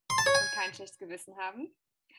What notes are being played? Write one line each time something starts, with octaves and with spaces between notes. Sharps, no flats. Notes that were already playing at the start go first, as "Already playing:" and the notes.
C6
A5
C#5
G#5